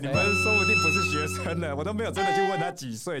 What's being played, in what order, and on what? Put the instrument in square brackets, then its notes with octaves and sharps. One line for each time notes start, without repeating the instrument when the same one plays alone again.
[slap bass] F#2 [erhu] E6
[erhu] G4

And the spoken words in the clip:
你们说不定不是学生了， 我都没有真的去问他几岁。